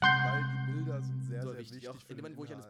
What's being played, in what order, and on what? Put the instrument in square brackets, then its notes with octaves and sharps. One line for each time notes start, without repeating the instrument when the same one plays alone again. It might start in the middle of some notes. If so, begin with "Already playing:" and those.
[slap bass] C3 G3 G#3 [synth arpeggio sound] F#5 C6 G6